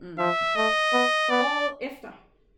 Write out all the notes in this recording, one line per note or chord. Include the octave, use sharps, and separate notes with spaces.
F3 E5
A3 D#5
B3
B3 D5